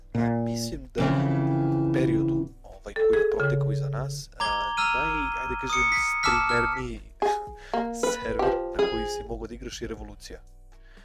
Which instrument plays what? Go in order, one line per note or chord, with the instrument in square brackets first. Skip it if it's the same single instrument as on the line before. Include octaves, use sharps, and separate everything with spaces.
[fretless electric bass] A#2
[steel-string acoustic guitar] F2 C#3 E3
[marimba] A4
G#4
C#3
[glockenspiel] A#5 D6 G#6 G7
A#5 E6 F6 D#7
D#6 C#7
B6
A5 D6 E6 F6 B6
F6
[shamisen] G#4
A#3
[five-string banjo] B4
[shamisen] F3 G4
[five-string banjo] G#4